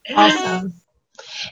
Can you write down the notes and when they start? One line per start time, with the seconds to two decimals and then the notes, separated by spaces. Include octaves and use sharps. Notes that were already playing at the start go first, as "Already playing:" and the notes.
0.18 D5
0.27 C5
0.35 F#4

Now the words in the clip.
awesome.